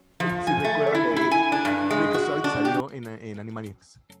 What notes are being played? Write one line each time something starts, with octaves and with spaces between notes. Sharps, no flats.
F3
G#5
A3
E4
E4
G#5
D4
G2
G#3
F#4
D4
G4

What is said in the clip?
Si recuerdan que Freakazoid salió en, en Animaniacs.